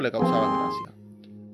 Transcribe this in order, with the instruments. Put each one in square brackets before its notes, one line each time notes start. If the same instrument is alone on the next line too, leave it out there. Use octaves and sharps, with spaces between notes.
[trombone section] D#2 G#4 [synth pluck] F3 B3 [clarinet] C4 [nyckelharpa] C6